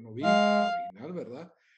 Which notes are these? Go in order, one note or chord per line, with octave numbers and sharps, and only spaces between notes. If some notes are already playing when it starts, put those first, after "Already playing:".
G#3 F5